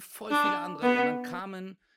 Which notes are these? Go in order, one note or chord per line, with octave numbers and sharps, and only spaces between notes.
D4
B3